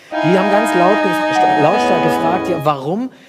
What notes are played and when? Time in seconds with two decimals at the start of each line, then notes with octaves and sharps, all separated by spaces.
0.13 D#4 E4 D#5 F5 G5 G#5
1.35 F#3 A3 F#5
1.71 E2 A2 B3 C#4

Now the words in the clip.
die haben ganz laut, lautstark gefragt, ja, warum,